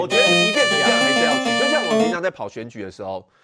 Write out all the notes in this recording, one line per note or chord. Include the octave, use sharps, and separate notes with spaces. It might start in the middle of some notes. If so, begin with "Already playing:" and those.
G3 D#5
F3
D5
G3
A#3
C4
A#3
C4
A#3 D5
A3
A#3